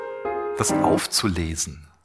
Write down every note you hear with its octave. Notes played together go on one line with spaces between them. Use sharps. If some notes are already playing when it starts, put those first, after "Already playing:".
Already playing: G#4 A#4 C5
F4 G#4
G2 D#3 G3 C4 D#4